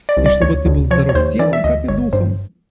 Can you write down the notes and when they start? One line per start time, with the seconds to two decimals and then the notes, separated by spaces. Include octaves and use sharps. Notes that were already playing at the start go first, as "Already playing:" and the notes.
0.09 D5
0.17 C2
0.26 D5
0.42 D2 C#5
0.66 D2
0.91 F3 C#5
1.09 C#5
1.15 D#2 C5
1.39 E3 D5
1.53 E5
1.64 D2 D#5
1.88 G1 C#5
2.13 G2 C5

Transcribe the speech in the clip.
и чтобы ты был здоров телом, как и духом,